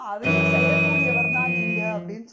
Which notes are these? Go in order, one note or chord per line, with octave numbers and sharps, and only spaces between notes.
F#2 E3 D#7
F3